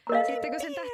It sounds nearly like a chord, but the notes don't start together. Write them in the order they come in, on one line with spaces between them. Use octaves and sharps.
A#5 A#4 D#5 F5